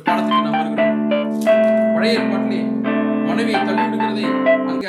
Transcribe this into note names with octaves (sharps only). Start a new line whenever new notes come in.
D2 D3 A3 D4 A5
C6
G5
D2 D3 A3 D4 E5
D5
C2 C3 A3 E5
C2 C3 A3
C3 A3 D4
C3 A3 D4 G5
A5
A5
G2 D3 C4
E5